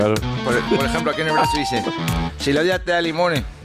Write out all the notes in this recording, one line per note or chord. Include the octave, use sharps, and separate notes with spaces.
B2
A3
D2
A#3
D#5
A#5
G5
E4
E2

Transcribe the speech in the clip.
Por, por ejemplo, aquí en el brazo dice, si la vida te da limones,